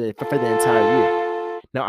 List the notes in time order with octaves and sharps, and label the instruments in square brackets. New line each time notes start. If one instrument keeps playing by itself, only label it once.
[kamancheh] F4 A4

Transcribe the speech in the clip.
the for the entire year. Now